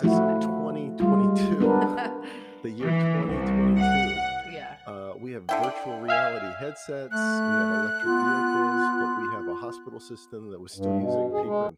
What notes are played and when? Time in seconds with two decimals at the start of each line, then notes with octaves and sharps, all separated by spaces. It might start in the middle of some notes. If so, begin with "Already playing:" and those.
0.03 F3 A3 E4 F#4
1.00 G3 G#3 F4
1.60 B3 D4 A#4 B4
2.82 E3
3.26 C2
3.79 F#5
5.49 D3 E4 G5
5.63 D5
6.08 E5 F5 G#5
7.11 A3 F#6
8.03 B3 F4
10.75 G2
10.98 B2
11.32 G#4
11.46 G#3